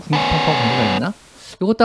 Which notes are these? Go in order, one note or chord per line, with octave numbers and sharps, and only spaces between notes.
B3 C#4